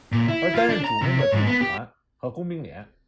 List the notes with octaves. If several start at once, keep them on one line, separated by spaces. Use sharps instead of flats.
A#2
E4
F4
D4
A#5
C3
C#5
G#2
B3
G4